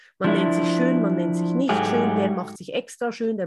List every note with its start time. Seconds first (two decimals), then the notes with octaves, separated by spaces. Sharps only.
0.24 F3 D4 E4
1.69 G#2 F#3 A3 G4 G#4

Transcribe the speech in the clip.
Man nennt sich schön, man nennt sich nicht schön, der macht sich extra schön, der